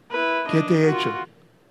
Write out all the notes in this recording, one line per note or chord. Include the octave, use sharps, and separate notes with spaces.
E4 B4
D4 D#5
F4 F#4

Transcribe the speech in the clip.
¿qué te he hecho?